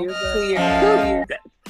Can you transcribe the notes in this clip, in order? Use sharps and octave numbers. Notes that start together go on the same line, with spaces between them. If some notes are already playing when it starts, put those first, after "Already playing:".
D#5 F6
F#2 F3 C#4 A4 D#5 F5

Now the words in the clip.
years now. Two years. Two. Two years.